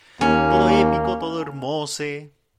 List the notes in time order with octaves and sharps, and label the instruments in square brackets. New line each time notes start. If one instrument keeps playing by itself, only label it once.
[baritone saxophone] D#2 [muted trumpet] A#3 [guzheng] C#4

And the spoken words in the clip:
Todo épico, todo hermoso.